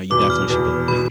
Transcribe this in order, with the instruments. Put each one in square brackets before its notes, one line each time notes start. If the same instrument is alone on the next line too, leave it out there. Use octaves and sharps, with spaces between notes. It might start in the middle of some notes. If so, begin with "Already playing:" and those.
[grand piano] E2 B2 B3 [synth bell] D6
[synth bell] F6
[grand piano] E2 B2 B3
[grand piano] B2 B3 [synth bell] B5